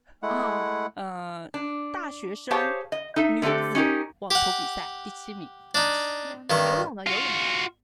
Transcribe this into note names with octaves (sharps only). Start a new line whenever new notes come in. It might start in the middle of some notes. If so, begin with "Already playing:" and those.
G#3 A3 E4 F#5
D4
G4 G#4 C5 C#5 F5 A5
D#5
D#4 A4 E5
D3 A3 C4 G4 A4
C#4 D#4 G4 A#4
G4 F#5
D4 D#4
G2 D#3 C#6
F4 F#4